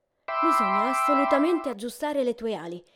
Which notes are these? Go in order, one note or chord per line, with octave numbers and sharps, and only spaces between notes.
E5 G5 B5 C6 D6 E6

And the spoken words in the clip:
Bisogna assolutamente aggiustare le tue ali.